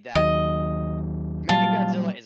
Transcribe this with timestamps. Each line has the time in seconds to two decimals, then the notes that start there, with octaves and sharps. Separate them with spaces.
0.15 D#2 D#3 F#3 D#5
1.49 A#2 F#3 G3 F4 A5